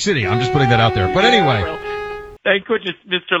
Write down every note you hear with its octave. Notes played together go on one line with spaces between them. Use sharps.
F#4
G4
F#4
G4
G#4
G#4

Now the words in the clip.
City. I'm just putting that out there. But Yeah, anyway, well, thank goodness Mr.